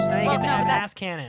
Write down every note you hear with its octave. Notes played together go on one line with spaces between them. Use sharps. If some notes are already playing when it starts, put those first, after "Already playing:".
Already playing: G1 G2 F3 E5
F5
G5
A5
A5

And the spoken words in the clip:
So now you get to have but that- ass cannon.